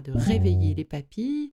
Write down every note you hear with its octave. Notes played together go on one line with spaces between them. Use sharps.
A#2
D3
G3
F#2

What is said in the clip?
de réveiller les papilles,